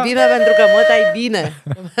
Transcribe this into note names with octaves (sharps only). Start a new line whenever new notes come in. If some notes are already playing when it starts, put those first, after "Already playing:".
D#5
D#5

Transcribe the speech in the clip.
bine pentru că mă tai bine.